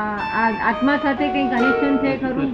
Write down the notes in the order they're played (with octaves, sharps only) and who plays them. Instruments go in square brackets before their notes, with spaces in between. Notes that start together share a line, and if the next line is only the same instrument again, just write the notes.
[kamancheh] A5
D#5
F#4
[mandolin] A4 A#4 D#5